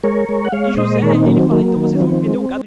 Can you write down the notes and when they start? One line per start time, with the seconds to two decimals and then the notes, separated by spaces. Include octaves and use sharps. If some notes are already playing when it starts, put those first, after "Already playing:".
0.04 G#3 A#4 C#5
0.29 G#3
0.45 F#5
0.52 G#3 C#5 F5
0.77 A#2 C5 D#5
1.02 D#3 A#4 C#5
1.14 C4 D#4
1.26 F#3 A#3 C#4
1.39 C4
1.51 F#3 A#3
1.76 D#3
1.95 C#4
2.00 F3 C4
2.24 G#3